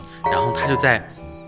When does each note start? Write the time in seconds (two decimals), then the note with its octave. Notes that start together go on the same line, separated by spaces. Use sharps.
0.24 G#4 C#5 F5 A#5 C#6
0.61 A#4 D#5 F#5 B5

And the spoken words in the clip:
然后他就在